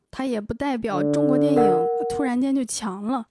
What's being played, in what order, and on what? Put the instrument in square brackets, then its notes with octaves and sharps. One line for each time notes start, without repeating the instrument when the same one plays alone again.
[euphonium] D3
[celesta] A#4 F#5